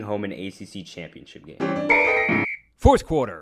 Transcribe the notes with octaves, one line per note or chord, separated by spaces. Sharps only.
E3 G3 C4 C#4
D4
A#4 B4 D5 E5 A5 A#5
A4 B4 D#5 G5
A#6
B1 G#2 C#3 E4